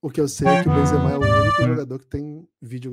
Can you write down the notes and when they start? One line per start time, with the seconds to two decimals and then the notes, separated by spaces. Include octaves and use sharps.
0.46 F3 C#5 G5
0.66 F2 D3 D#3 B3
1.21 D#1 G#2 D5
1.61 B2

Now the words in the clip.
O que eu sei é que o Benzema é o único jogador que tem vídeo